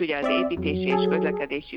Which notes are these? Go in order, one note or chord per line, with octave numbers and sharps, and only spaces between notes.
C4 D5 E5
F2 F#3
G#4 A4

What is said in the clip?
ugye az építési és közlekedési